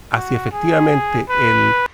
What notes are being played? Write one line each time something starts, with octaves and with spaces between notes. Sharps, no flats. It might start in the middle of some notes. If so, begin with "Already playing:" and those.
F#4
G#4
B4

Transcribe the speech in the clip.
si efectivamente el,